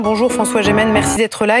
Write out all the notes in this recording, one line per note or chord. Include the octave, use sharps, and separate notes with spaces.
C#6
B3
D2
C#2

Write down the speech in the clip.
Bonjour François Gémen, merci d'être là.